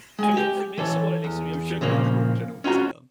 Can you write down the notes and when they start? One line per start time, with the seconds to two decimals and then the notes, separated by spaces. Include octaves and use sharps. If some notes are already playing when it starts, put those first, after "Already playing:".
0.19 G#3 G#5
0.37 G4
0.78 E3 A4 C#5
1.24 E2
1.81 A#2 C#3 F3 A#3
2.64 C#4 F4 F#4 A#5